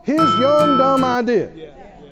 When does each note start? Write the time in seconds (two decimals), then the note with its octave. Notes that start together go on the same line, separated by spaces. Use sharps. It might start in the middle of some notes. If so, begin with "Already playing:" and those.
0.18 A2 F3 A3 E6
0.57 A2 F3 A3
0.97 A2 F3 A3